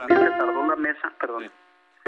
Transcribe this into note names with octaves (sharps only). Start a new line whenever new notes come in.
F4
G4
F4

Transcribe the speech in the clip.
también se tardó la mesa, perdón.